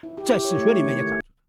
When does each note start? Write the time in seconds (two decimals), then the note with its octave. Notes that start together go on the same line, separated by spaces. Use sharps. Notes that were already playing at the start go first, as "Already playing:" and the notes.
0.03 E4
0.18 G4
0.31 E4
0.45 C#5
0.58 A3
0.70 C#5
0.84 D#3
0.98 A3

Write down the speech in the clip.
在史学里面也感。